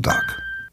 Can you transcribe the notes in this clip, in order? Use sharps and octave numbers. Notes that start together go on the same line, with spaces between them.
G6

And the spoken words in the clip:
d'Arc.